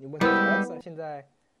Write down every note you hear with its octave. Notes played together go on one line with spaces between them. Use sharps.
G3 G#3 B3 E4 G4 A#4 C5 E6